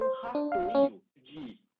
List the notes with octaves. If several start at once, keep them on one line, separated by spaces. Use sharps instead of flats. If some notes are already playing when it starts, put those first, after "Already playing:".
C5
D4
F5
C#4